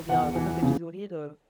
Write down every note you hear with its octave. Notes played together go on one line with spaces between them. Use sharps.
E2 F#5
E3
C#3